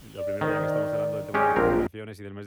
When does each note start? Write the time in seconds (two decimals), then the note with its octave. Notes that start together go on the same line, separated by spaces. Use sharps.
0.18 D5
0.41 D#3 C5
0.56 D5
1.34 G#3 C#4 G4 G#4
1.56 A#1 C4 F4 A#4